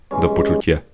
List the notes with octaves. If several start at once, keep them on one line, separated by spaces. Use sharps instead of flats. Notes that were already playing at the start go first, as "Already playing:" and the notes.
G2 E3 G#3 C#4